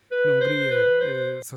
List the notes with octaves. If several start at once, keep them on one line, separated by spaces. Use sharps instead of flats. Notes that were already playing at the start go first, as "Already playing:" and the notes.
B4
C5
B4
C5